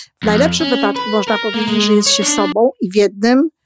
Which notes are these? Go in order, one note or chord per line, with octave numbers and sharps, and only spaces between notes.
F2
C#4
B4
A#4
A#3
G#3
C#5
D4